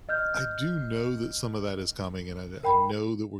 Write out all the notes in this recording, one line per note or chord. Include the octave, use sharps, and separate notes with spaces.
D#5 F6 G6
A#4 G5 B5